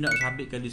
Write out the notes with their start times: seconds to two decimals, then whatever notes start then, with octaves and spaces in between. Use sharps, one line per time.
0.07 F#6
0.11 C#7
0.16 E7
0.21 B6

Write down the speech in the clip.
nak sabitkan di